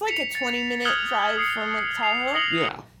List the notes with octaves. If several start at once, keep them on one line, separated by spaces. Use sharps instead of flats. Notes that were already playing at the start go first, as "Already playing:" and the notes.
B6 C#7 F7
A6
D#6 F6 F#6 G#6 F#7 G7
D#6 C7 C#7
C7 F7
D#6 A#6 C#7 F#7 G7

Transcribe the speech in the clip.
like a 20 minute drive from Lake Tahoe. yeah.